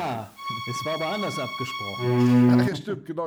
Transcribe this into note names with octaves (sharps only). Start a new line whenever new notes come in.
C#6
B2